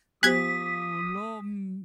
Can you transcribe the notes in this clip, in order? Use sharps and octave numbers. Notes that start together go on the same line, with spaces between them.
B3 G4 C5 D#6 F#6 G#6 B6